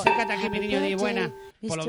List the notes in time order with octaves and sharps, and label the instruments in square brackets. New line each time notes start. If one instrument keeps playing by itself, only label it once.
[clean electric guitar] G4 A5 A#5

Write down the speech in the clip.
acércate aquí, mi niño, di buena. Por lo Mr.